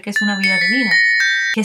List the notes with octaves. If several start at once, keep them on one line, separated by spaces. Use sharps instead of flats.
A6
C#7
B6
A#6
G6